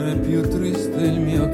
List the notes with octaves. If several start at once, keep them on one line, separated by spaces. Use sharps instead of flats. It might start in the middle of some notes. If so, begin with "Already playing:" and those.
Already playing: E2 C3 A3 C4 D4 E4
A3 C4
A3
A3 D4
C4
A3
C4
D3 C4 E4
A2 A3 D4